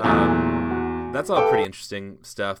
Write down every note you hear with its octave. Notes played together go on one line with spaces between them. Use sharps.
E2 A#2 F#3 A3
F#4
A4 B4 F5 G5 D6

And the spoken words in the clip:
um, that's all pretty interesting stuff.